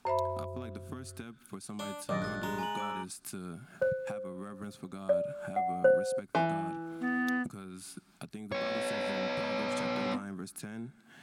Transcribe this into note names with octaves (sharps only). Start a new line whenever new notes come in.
F#2 C5 E5 B5
D4
G2 A#2 D#3 F#3 D5 D#5
G#1 A#2 F#6 A6
G#3 A#5
G#5 A#5 F#7
C5 D6 E6 D7
C5
D5
F#5
C5
E3
B3
B3 C#5